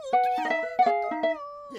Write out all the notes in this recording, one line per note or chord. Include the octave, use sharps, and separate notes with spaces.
B4 F#5
D#4
D#5
E5
B4
F#5
G#4 F5
D#4
E5